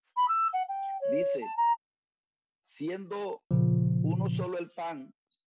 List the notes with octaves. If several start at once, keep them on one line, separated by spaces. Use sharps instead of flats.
B5
E6
F#5
G5
C#5
A5
A#5
A#2 C#3 F3